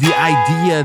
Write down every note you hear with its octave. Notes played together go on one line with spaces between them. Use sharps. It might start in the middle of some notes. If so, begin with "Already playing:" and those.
B3 F#4 G#4 G#5